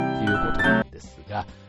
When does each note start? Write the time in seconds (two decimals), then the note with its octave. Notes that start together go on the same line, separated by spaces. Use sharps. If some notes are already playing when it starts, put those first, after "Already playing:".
Already playing: C3 E3 G3 G5
0.27 F#6
0.35 E6
0.59 A6
0.64 C3 F#3 A3 G6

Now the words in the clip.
いうことなんですが、